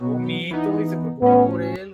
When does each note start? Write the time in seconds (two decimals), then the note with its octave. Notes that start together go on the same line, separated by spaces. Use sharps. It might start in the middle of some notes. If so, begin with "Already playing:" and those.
Already playing: B2 F#3 B3 D#4 F#4
0.51 E3 B3 D#4
1.22 A2 F#3 B3 C#4